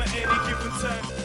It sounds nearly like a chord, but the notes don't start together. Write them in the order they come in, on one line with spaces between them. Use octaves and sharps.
G6 D#6 D6 F#6